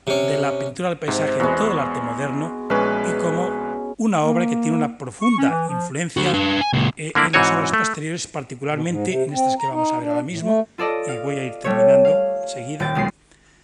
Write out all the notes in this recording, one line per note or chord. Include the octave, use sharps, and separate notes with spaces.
C3 C#4
G#2 C3
E2 G#3 B3 F#4
A#1 G#3 C#4 B4
A#3
C#6
C#4
E3
F3
D3 F#4
D4 B4
G#5
C#2 A#2
D3 A#3 E4 D5
G#2 E3 C4 F#4 C#5 G#5
A3
B2
G#2
C3
C4
A#5
D#4
D4
A2
A3
F4 A4 D5 D#5
F5
G3 A3 C#5
F5
D#1 G5 A6
B1 G#3 D#6 C7